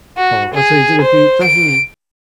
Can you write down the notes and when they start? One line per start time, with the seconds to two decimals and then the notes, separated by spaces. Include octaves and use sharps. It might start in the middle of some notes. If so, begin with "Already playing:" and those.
0.17 F#4
0.55 G#4
1.02 C5
1.44 D7